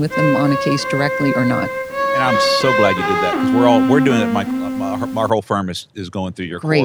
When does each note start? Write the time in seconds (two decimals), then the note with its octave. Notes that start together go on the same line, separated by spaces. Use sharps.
0.11 C5
0.48 C#5
0.83 C5
1.92 C#5
2.29 C#5
2.64 C5
3.01 G#4
3.36 C4
4.09 A#3
4.46 C4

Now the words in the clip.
with them on a case directly or not. And I'm so glad you did that because we're all we're doing it. Uh, my, my my whole firm is is going through your Great.